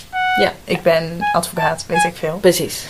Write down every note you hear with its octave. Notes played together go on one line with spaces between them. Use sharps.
F#5
G#5
A5
G#5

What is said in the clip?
Ja. ik ben advocaat, weet ik veel. Precies,